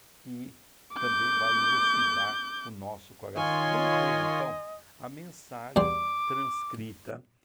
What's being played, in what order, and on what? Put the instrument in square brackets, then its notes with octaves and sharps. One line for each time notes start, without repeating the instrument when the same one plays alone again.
[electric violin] D6 G6
[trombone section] D#3 [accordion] F4 C#5 [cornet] D#5 [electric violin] G#5 C6
[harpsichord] E2 G3 C6 [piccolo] D6